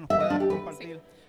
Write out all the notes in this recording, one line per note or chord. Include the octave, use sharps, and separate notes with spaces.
E5
D#5
D4
G4
B4